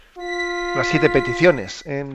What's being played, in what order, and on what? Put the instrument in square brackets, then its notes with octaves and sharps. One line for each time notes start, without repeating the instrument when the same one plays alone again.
[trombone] F4 [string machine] B6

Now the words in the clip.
Las siete peticiones.